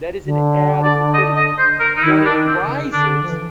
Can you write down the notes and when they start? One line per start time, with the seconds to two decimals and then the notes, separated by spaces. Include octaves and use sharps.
0.24 D3
0.84 D5
1.14 D#5
1.36 D#5
1.58 C5
1.80 A#4
1.96 D#4
2.02 D#3 E4
2.26 D4
2.32 D#3
2.47 C4
2.62 C#3
2.92 D3 D4
3.23 F3
3.30 E3